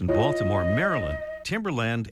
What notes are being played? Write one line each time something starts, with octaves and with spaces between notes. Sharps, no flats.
E4 F4 C#5 D#5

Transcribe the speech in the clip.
in Baltimore, Maryland. Timberland